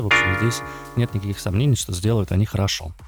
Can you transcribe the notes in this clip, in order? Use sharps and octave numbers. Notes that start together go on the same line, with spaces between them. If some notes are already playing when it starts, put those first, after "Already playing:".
C#3 D4 F4 A#4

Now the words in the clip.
В общем, здесь нет никаких сомнений, что сделают они хорошо.